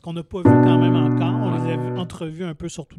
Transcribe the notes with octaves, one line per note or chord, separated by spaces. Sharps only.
B2 D4